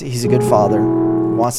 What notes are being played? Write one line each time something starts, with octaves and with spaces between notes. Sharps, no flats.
B2 F#3 A3 G#4
F#4
E4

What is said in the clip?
he's a good father, wants